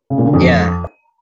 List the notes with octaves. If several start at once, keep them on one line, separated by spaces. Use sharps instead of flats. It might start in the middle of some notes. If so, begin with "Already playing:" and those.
C#3
A#2
D3
F2